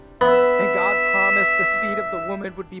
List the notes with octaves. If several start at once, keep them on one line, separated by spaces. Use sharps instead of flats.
B3 E5